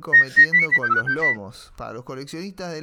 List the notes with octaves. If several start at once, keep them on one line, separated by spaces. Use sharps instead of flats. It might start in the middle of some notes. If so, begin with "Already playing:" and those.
A#6
A#6
B6
C#7
B6
G6
E6
F#6
G6
B6